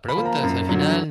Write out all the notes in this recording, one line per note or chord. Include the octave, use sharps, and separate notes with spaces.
B5
F3 A#3
A#5
F#2
D3 F#3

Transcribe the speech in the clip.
preguntas. Al final,